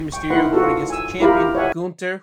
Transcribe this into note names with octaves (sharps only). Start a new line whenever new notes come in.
G5 C#6
D#4 E4 A#4 B4 F#5 C6
F4 F#4 A4 B4
G#5 E6
E4 F4 G4 A#4 F5 B5
C#5 D#5 E5 F#5 G#5